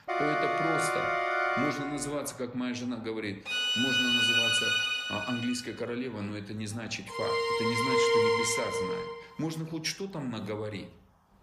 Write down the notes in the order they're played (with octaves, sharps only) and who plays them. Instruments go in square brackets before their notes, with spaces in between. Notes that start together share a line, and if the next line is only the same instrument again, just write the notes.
[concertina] F4 F#4 D5 D#5 F5 F#5
[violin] D#6 F#6
[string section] A#4 C6